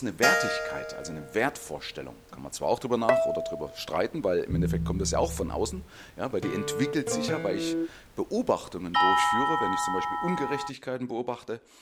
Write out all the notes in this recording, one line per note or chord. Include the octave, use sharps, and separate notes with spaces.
A#4 D#5 F5 G#5
E5
D1 E3
D3
A#3 C4
E3
G#5 A#5 B5 E6 A#6 G7